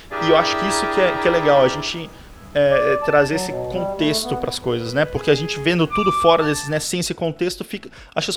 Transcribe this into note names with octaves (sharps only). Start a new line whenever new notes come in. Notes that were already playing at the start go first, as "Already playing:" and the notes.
D4 E4 G4 G#4 A#4 E5
D5
A5
F#3
B2
G3
A3
B3
B4
G#4
D6
A5